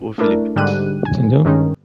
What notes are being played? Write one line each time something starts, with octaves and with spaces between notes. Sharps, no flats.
A3 D4 E4 A#4
G#2 D3 G3 G4 F#6 D#7
G#5
G2 D#3 G#3 C#4 D#4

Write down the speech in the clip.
ô Felipe. entendeu?